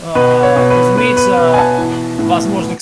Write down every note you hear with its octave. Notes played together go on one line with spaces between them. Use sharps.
B2 B4
C#5
B2
B4
B2 B4
B4
B2
G#5
A5
E3
A2
E3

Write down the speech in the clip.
разумеется, возможно, к